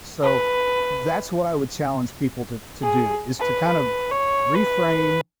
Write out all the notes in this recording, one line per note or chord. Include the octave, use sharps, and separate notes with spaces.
B4
G#4
B4
B4
C#5
B4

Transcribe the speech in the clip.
So that's what I would challenge people to, to do is to kind of reframe